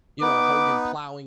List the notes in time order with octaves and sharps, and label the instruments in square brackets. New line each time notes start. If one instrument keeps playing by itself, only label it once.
[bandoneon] B3 D#4 B4 [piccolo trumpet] D6